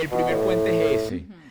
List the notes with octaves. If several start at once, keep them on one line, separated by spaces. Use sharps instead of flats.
B2
A2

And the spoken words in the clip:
El primer puente es ese.